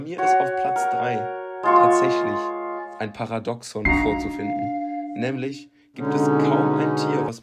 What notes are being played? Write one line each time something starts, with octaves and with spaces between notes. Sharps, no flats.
F#4 C#5
A#4
G#3 F4 C#6
D4 D#4 F#4 F5 A#5 C7
B2 D3 G#3 C#4 D#4